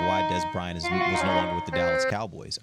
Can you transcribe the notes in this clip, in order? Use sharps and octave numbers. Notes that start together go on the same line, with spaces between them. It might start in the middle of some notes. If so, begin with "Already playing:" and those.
Already playing: D#4
F4
F#4
F4
D#4
C#4
D#4
C4